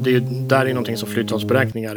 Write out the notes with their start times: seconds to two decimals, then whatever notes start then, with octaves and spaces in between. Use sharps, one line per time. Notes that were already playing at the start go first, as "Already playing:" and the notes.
Already playing: C3
0.52 A#2
0.57 B2
0.66 A2
0.70 A#2
0.75 G2
0.81 G#2
0.88 G2
0.93 G#2
1.30 G#2
1.42 G#2
1.54 A2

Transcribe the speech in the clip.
det är, där är någonting som flyttalsberäkningar